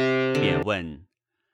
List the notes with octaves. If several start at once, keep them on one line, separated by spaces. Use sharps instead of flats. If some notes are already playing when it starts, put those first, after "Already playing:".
Already playing: C3
D3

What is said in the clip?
便问